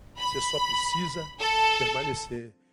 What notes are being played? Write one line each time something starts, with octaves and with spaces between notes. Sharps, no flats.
B5
A4